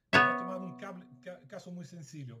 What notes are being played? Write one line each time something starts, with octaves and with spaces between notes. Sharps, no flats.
B3 C#5 E5